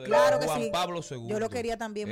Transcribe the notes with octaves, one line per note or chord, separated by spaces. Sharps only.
A#4 D5 D#5 A5 D#6